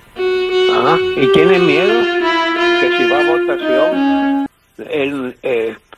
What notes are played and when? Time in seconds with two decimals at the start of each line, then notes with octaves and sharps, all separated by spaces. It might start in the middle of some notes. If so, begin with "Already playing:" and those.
0.17 F#4
0.51 F#4
0.85 F#4
1.20 G4
1.54 F#4
1.88 F4
2.22 E4
2.58 F4
2.92 F4
3.60 D#4
3.94 C#4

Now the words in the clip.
¿Y tiene miedo? Que si va a votación, él, eh,